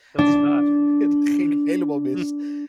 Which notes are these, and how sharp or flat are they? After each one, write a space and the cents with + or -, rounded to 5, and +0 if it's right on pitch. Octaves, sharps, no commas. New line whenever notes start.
D4 -15